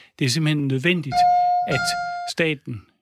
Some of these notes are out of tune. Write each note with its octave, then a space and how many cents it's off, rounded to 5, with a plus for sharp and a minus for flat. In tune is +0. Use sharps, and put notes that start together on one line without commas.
F5 +40
F5 +15